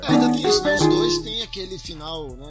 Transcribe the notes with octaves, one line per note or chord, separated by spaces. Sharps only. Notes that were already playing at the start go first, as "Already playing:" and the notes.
D#3 B3 C#4 D4
F#4 G#4
D4 D5
D#3 F4 G#4